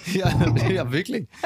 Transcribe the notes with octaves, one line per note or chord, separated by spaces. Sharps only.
C3
D3
A2
D#3
A#2